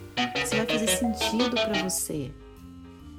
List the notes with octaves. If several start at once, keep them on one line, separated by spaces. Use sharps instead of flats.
B2 F#5
C#3 B4
C#3 B4
D#3 D#5
F#3 C#5
F#5
A3 E4
B3 G#4
A3 E5
D#3 G#5